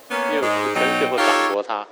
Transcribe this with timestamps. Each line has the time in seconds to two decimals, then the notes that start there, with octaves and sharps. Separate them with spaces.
0.11 A#3 B3 C#4
0.41 G#2 G#3
0.75 B2 F#3 D#4 G5
1.18 D#4 F4 G4 A4 C#5